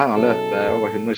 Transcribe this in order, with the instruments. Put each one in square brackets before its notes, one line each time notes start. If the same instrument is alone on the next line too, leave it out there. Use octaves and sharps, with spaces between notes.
[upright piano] B2 F#3 C#4 E4 G#4 [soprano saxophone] A4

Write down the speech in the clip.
her han løp over 100